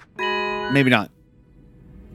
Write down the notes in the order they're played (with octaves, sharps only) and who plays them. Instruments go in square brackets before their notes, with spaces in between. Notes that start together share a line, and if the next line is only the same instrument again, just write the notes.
[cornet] G#3 [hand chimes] F#4 B5 B6 [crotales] G#6 A#6 F#7 [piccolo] D#7
[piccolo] F#6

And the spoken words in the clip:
Maybe not.